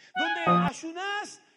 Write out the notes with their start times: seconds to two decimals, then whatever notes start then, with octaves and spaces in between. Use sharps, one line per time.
0.15 F#5
0.25 G#5
0.47 F3 D#6